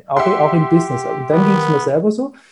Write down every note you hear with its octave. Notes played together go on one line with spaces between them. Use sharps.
G4 E5 F#5 C6
D#3 B3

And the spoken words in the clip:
auch, auch im Business. Und dann ging es mir selber so,